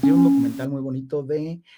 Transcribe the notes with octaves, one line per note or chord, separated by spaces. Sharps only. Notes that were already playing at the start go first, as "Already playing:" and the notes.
C#4